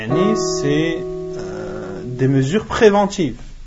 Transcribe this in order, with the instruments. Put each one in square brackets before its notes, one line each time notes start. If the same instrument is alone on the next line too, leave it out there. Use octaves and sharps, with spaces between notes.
[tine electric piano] E3 F#4 D#5